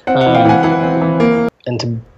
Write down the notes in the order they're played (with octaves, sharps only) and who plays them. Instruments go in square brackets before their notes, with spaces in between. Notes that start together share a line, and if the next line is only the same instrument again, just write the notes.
[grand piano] C4 F#5
F#5
E3
F5 G5
E3 F#5 G#5
E3 F#5
C4
E3
A#3